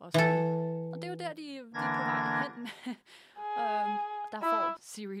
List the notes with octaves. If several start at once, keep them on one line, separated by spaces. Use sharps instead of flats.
E3 A4
D3 E3 A#3 D4 G#6 A#6
G#4
E4